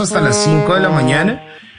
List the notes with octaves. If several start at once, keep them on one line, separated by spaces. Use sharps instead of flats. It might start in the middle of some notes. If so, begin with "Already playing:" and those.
G#3
D#3